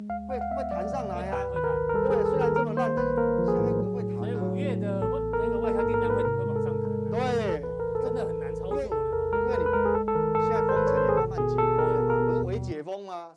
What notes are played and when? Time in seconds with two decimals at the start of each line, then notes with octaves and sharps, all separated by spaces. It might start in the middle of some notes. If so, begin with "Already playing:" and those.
Already playing: G#3
0.09 D2 F5
0.30 D2 F#5
0.41 F5
0.51 B3 E5
0.71 F#3 D5
0.92 C#3
1.12 D2
1.33 G#2 B4
1.54 D#3 B4
1.64 A#4
1.75 A1
1.89 A#4
1.94 G3 A4
2.10 G#4
2.15 G3
2.25 A4
2.36 D#3
2.41 A#4
2.56 A#3 A#4
2.77 A#3 C5
2.97 A#1 B4
3.18 A#3 A#4
3.38 F3
3.48 G#4
3.59 A2
3.80 F#3
4.00 A2
4.20 A2
4.41 F#3
4.61 A2
4.82 B3
5.02 A1 A4
5.22 A1
5.33 A#4
5.44 A#3
5.64 A#3 A4
5.79 A#4
5.85 G#2
5.94 A#4
6.05 G#2
6.10 B4
6.25 C3 A#4
6.46 G#3
6.56 A4
6.66 C3
6.86 G#3
7.08 E3
7.28 D2
7.49 A1 A4
7.63 B4
7.69 A2
7.80 A#4
7.89 A2
7.95 A4
8.09 E3
8.30 A1
8.51 A1
8.71 E2 G#4
8.92 C3 A4
9.12 E2 A#4
9.33 G#3 A#4
9.53 E2 B4
9.66 B4
9.73 G#3 A#4
9.85 G#4
9.94 G#1 A4
10.08 A4
10.15 D#3 A#4
10.35 G2 A4
10.56 G#1 A#4
10.69 C5
10.76 G#1 B4
10.87 C#5
10.96 G#1 C5
11.09 G#4
11.17 B2 A4
11.38 B2 G#4
11.58 B2 A4
11.78 B3 A#4
12.00 B2
12.10 A#4
12.20 B2
12.41 D#2